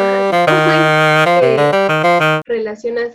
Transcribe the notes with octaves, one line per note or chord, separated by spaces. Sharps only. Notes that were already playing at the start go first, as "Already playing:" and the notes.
Already playing: G3
F3
D#3
F3
C3
D3
G3
D#3
F3
D#3